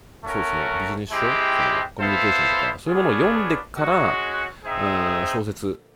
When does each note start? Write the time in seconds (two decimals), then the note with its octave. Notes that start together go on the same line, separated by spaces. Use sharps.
0.23 A3 C#4 F#4 A#4
1.11 G#3 C4 E4 G4
2.00 B3 E4 A4 C5 F5
2.88 B3 D4 F4 G#4 C#5
3.76 G#3 C#4 F#4
4.65 C4 D#4 G#4 C5 E5